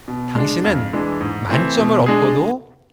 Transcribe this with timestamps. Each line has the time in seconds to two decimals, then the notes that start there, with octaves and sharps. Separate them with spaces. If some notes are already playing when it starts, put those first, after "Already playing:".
0.08 B2
0.35 G#3 D4
0.64 F2
0.93 E3 G#3 D4
1.21 G#2
1.49 E3 A3 C4
1.78 B2
2.06 G#3 D4 G#4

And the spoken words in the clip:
당신은 만점을 얻고도